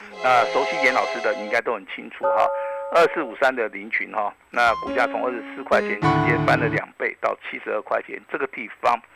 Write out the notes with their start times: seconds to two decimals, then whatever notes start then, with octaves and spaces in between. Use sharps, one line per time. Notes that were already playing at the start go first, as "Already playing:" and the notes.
0.15 G#4 C5 E5 F#5 C7
2.23 C#5 A5 D#6 F6
4.67 C6
4.87 C#4
5.72 G#3
6.02 D#2 A2 D3 F#5 B5 C#6